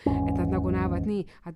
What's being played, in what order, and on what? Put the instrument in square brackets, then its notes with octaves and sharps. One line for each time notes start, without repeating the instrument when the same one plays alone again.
[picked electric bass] G#1 E2 G#2 C#4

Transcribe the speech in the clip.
et nad nagu näevad nii, aga